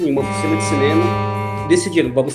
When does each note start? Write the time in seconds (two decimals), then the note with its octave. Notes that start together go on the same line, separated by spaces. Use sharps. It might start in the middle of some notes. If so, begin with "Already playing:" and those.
0.14 G#2 G3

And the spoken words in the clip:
em uma oficina de cinema, decidiram, vamos